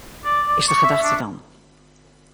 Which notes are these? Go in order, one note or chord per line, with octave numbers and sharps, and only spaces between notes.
D5
D5
C#6
E5
D4